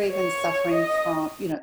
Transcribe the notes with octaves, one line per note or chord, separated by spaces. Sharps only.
C#5
D#5